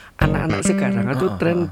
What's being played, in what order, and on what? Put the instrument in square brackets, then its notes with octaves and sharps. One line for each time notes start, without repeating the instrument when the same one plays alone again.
[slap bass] F#1
G2
G3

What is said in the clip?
anak-anak sekarang atau Ah, ah, tren ah, ah.